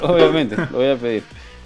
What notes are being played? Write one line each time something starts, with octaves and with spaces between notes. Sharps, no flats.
C#4 D#4 F#4 G4 A#4 D#5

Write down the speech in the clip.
Obviamente, lo voy a pedir.